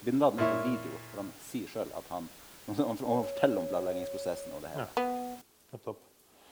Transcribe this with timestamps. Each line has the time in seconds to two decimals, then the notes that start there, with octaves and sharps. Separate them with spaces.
0.38 A#2 E4 C#5
3.03 C#5
4.97 B3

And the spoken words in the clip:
Bin Laden er på video, for han sier sjøl at han, han forteller om planleggingsprosessen og det hele. Ja.